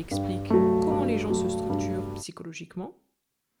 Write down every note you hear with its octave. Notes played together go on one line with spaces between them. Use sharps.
G2
F#3 A3
G2
F#3 A3
G2